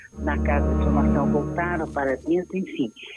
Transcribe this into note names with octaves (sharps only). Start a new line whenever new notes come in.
D2 D#3 F#3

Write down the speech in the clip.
na casa de formação voltaram para dentro, enfim.